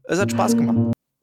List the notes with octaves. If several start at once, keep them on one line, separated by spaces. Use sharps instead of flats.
A#2
A#3
A#2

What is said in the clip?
Es hat Spaß gemacht.